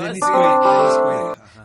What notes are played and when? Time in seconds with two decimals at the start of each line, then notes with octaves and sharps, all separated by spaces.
0.22 D4
0.33 C4
0.44 D4
0.65 G3
0.79 A3